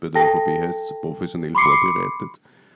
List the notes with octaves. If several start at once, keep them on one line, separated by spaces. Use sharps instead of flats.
A4 G5 A5 A#6
B5 C6 D6 C7 C#7